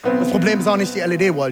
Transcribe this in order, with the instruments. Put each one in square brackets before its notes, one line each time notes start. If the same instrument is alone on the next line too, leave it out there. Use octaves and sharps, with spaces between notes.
[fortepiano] B1 B3 C4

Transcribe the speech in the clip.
Das Problem ist auch nicht die LED-Wall,